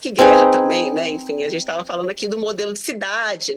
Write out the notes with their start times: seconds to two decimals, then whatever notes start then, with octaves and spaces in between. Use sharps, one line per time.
0.19 C4 D#4 G#4 B4